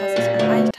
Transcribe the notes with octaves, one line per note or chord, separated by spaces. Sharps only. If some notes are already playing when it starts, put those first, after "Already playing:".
Already playing: G3
A#2
D2